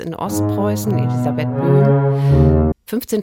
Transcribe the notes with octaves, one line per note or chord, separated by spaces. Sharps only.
G#2
B2
C#3
D#2